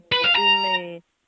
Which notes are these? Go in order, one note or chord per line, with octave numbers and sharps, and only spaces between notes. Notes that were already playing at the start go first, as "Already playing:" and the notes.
B4
F5
A#5